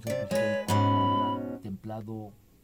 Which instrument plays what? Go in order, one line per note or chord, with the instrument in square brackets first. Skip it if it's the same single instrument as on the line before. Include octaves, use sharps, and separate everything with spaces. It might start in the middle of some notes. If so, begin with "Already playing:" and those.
[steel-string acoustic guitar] C3 D5
[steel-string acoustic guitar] G#3 B4 [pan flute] C#5
[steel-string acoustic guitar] G#2 B2 C#4 [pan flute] B5